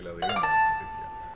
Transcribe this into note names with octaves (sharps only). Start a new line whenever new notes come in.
F#5
F5
D6
A5